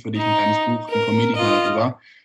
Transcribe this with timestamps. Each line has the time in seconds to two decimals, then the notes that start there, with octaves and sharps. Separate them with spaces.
0.17 D#4
0.89 A#4
1.35 F4 D#5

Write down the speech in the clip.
für dich, ein kleines Buch, informier dich mal darüber,